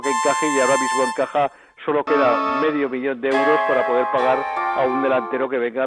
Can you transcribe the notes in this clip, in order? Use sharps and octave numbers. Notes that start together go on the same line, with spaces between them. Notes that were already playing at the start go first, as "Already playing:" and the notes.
A5 C6
C#4 A4 D#5 E5
C4 G#4 C#5 E5
A4 D#5 G5
F4 D6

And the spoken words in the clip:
que encaje y ahora mismo encaja, solo queda medio millón de euros para poder pagar a un delantero que venga a